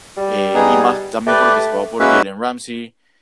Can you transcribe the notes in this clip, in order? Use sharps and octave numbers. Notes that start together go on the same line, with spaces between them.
G3
B3 D#4 G#4
A3 G4 B4 D5
G#3 A#3 C#4 F#4 B4 E5